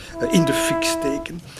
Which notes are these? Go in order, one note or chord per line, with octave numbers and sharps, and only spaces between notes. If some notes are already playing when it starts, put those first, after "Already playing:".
E4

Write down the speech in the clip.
in de fik steken.